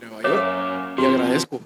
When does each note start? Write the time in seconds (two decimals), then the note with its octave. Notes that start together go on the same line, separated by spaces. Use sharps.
0.24 F#2 A#3 C#5 E5 D6
0.98 C3 F3 F#4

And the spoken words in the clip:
Nueva York y agradezco